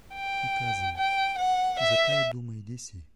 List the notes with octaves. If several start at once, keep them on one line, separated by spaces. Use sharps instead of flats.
G5
G5
F#5
E5